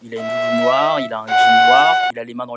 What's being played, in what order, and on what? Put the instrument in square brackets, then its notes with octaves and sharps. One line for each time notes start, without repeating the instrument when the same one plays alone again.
[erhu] E5
F#5